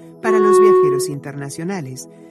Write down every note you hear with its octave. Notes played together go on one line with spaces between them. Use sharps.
F#4